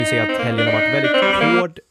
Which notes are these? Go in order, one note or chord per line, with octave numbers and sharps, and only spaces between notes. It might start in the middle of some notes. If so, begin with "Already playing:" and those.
Already playing: D#4
C4
A#3
D4
D#4
D4
C4
G3
G3
A#3